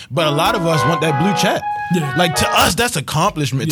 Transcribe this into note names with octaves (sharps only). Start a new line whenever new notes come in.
E3 C#4 E4
G3 B4 F#5 C6
F#3 B3 B4 G#5
G#5
F#4
A4 A#4 D5 D#5 G#5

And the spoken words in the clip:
But a lot of us want that blue chat. Yeah. Like to us, that's accomplishment.